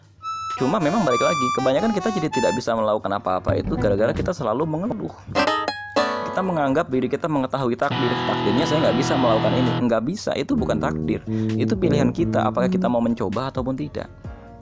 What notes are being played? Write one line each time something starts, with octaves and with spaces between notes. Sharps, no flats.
E6
B3
F4
D6
G4
G#4
F#4
A5
G2 C#4
F#1 F#2
F#1 E2 A#2 B3
A2
C2 F#2
F3 F#3 C4 D4 G4
D#4 G#4 A4 D#5
G#5
A3 B3 C#4 D5
B2 E3
D#2
A2
A#1
A2
F#3